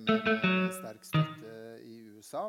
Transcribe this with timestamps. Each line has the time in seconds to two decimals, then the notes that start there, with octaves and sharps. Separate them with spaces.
0.09 A3
0.27 A3
0.44 F#3
1.14 D#3